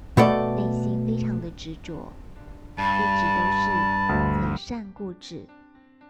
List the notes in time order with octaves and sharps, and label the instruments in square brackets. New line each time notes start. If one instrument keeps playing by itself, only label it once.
[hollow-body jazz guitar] B2 A3 A4 D5
[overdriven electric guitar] G2 [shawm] A5 [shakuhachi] B5
[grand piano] D2